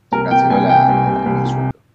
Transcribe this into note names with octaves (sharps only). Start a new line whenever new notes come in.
C2 A#4
C3 G5
C2 G#5
C3 G5
C2
C2
C2
C3